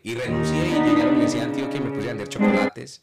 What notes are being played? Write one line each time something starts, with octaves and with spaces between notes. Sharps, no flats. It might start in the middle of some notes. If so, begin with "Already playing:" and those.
D#2 D#4
B3 D4 D#4
C#3
G3 G#3 B3 C4 D4 G#4